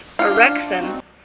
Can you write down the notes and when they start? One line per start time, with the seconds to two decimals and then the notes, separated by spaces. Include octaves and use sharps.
0.19 D4 F4
0.79 C4 D#4 F#4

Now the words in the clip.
orexin